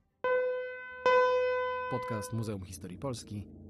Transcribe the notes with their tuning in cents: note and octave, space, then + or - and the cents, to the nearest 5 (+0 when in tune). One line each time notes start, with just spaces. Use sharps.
B4 +35
B4 +30